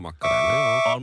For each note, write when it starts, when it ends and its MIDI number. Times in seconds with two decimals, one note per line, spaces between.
0.23 0.93 76
0.23 0.93 85
0.23 0.93 86